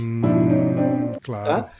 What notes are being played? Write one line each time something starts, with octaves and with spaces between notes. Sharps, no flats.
G#2 F3 D4 E4
C#4 D#4
C4 D4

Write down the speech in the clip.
Hum, claro, Tá?